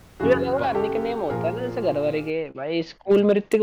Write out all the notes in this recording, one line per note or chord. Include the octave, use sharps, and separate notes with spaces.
F#2 C#3 E3 F#4 G#4
G4 A4
A#2 F3 A#3 G#4 A#4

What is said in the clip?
मुझे लगा निक नेम होता है ना जैसे घर वाले के। भाई स्कूल में ऋतिक